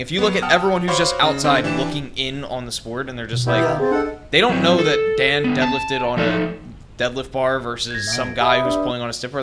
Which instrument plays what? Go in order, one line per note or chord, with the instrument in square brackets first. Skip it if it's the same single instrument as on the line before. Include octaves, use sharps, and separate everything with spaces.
[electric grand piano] F#3 B3
F#5 G5 A5 D#6 F6
F#4 C5 C#5 F5 B5 D6
C#3
D3 C4 C#4 C5
E3 D4 G4 E7
[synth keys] B2
[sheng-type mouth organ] B3 E4 G4
[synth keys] F5 A#5
[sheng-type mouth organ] C4 [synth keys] G#4 A6
[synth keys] D4 D#5 [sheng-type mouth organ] A4 F#5
[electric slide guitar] F#3 C4
A4
D3 B3
A5
F3 A3 D#4 A4
[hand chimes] G#6 A#6
D7
G4 E5 B5 D#6
D4 B4 D5